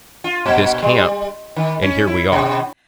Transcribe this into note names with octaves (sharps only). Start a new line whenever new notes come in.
F4
A#2
G3
D#3
C#4
E4
B2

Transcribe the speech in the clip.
this camp, and here we are.